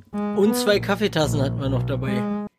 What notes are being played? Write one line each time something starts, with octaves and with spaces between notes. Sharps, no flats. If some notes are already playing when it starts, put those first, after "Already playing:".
G#3
B3
A#1
A#1
B1
G#3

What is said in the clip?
Und zwei Kaffeetassen hatten wir noch dabei.